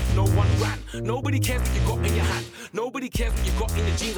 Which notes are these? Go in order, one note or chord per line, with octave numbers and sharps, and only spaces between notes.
G#2
A#2
G#2
A#2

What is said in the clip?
no one ran. Nobody cares what you got in your hand. Nobody cares what you got in your jeans.